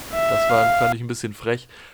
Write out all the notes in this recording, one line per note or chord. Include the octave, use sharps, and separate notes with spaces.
E5
F5